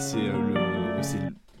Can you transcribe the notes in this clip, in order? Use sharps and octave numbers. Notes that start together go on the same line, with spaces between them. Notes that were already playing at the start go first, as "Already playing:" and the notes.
Already playing: C#3 F#5
A#3
A#3
F3 D5
A3
C#3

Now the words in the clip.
c'est euh, le, c'est